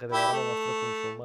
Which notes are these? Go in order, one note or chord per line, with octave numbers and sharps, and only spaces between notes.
E4 G4
A3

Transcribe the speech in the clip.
que té a veure amb el nostre consum